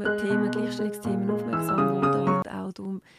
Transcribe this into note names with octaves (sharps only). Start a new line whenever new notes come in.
G#3 F#6
B2
G#3
G#3
A#2
G#3
E3 E6
E6
C#3 D#6
C#3 D#6
F#3 C#6